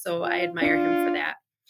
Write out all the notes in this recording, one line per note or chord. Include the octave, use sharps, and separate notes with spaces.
F4
D4 F4 C#7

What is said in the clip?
So I admire him for that.